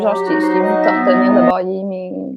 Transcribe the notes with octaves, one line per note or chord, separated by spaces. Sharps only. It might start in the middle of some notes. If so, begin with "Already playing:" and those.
Already playing: F#3
G4
D#4 F#4
C5
F#3 D#5
E5
B3
D#5
E3 D#5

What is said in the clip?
Genre, je t'ai vu t'ortenir de bailler, mais.